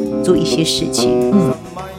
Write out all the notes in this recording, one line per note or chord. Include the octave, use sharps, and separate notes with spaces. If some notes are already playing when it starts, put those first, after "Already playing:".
Already playing: A3 D4 G4 C5
C3
B2
C3
A#2
B2
C3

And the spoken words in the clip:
做一些事情，嗯，